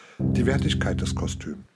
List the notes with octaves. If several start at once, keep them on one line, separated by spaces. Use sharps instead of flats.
C2 F2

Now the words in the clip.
Die Wertigkeit des Kostüms.